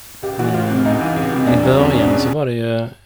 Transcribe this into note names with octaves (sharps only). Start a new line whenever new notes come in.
C#2 G4
E3 F#4
C#2 F4
C3
C#2 D#4
E3
C#2
C3
E2 D4
F#3
E2 C#4
B2 D4
C#4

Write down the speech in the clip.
Ehm, men i början så var det ju